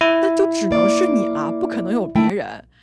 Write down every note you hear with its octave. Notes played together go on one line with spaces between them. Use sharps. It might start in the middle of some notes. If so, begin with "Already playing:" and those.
E4
A#3 D5
A3 E4 G5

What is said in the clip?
那就只能是你了，不可能有别人